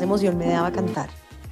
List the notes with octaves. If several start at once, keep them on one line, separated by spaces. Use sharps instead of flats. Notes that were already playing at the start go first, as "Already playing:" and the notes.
Already playing: G3 C4 F4
G3
C4 F4
A2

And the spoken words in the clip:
emoción me daba cantar.